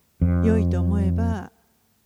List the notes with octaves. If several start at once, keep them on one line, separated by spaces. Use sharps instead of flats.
F2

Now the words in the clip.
良いと思えば